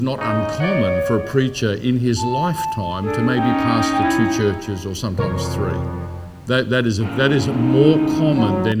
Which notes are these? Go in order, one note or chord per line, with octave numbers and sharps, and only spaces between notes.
C#3 D#4 D#5
C#5 D5 F#5
A5
D4 G#4 A4
C#4 D#4 D#5 G5
E4
F2 C3 E3 F#3 A#4 C#5
A2 C#3 A#4
D#4
F#3